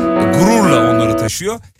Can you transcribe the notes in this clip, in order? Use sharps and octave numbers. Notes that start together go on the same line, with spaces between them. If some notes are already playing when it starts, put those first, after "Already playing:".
Already playing: F#3 B3 E4
F#3
B3 E4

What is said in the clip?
E, gururla onları taşıyor.